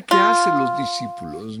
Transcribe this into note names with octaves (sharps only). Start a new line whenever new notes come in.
F4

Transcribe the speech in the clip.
que hacen los discípulos